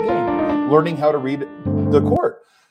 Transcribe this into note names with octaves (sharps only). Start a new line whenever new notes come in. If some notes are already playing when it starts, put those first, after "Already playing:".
Already playing: A4 A#4
F4
D4
D#4
D4
G2 D3 A3 C4
C4